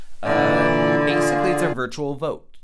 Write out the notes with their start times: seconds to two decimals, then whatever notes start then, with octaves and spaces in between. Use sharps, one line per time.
0.25 A#2 D3 E3 D5
1.09 F4 G#4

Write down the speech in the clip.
Uh, basically, it's a virtual vote.